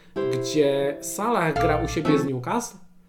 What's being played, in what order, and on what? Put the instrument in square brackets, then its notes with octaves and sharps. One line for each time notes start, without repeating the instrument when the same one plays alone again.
[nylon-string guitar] E4 G4 C5
[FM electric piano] A#1 D6 [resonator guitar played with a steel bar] A4 F5
[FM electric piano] D#3 F3 C4 [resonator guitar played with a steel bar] A3 C#4 A4